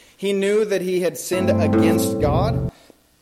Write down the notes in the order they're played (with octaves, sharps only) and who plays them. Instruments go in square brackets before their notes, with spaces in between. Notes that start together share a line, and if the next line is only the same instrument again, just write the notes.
[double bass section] G2 A3 C4 [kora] E4
[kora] A2
[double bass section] A#1 E2 C3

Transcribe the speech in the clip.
He knew that he had sinned against God.